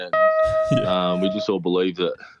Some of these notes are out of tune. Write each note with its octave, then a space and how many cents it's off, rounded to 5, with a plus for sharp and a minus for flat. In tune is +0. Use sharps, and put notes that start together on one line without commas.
D#5 +30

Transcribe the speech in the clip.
it. And, um, we just all believe that